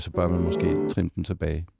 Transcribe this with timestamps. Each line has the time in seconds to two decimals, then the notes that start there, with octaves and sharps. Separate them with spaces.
0.14 F#3
0.24 G3
0.35 A3
0.45 G3
0.55 E3
0.62 C3
0.69 D3